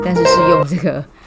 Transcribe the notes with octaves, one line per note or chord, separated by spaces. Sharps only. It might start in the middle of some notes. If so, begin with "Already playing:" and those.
Already playing: G#2 A#4
A#4
C5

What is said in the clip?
但是是用这个